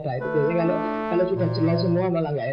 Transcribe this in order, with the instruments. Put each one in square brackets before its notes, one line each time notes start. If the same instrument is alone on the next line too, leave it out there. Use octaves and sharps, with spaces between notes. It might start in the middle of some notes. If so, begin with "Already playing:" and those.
[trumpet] A3 [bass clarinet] B4
[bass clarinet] D4
A#2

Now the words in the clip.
ada itu biasanya kalau kalau sudah jelas semua malah nggak